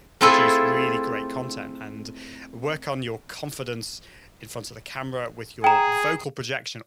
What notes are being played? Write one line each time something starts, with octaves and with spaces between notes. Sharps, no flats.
A3 C4 E4 F4 G#4 A4
G#4 G5 A#5